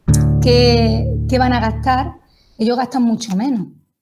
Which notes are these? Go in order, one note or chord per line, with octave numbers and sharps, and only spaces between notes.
D2 A2 D3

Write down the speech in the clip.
qué, van a gastar, ellos gastan mucho menos.